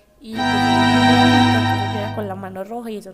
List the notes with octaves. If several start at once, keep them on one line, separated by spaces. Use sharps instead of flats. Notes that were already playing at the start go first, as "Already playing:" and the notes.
G#1 B3 E4 G5 A#5 A#6